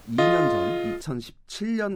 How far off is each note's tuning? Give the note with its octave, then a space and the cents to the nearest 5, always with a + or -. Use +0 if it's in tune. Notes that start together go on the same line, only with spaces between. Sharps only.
F4 +0 G#4 +40 D#5 +0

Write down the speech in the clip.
2년 전 2017년